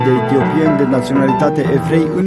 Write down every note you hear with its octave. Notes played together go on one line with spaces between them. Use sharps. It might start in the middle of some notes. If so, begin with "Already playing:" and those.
Already playing: B2 D#3 A5
A3
G5
B1
G3 E5
B3
G3
A5
D#3 G5
E2
G5
D#3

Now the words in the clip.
de etiopieni de naționalitate evrei în